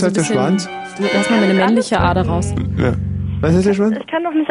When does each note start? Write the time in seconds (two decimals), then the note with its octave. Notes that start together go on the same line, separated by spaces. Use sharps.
0.17 G#3 D4 F#5
0.62 F#3 G5
1.02 D#4 C5 D#5 F#5 A5
1.99 C#2 F#2 F#3 B3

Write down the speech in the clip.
so ein heißt der Schwanz? Lass mal meine männliche Ader raus. Ja. Was heißt der Schwanz? Ich kann doch nicht